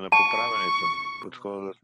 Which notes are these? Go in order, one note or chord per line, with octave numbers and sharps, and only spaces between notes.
A5 C#6